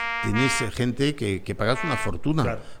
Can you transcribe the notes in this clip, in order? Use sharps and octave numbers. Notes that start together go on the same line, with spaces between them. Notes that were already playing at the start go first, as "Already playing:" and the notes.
Already playing: A#3
A#3
A3